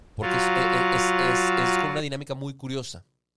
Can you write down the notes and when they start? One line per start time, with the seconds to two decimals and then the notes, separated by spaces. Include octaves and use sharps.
0.21 F#3 F4